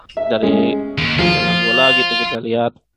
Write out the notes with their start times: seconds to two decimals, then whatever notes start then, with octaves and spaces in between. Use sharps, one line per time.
0.17 E5
0.43 G#3 C#4
0.98 D#2
1.19 F3 F4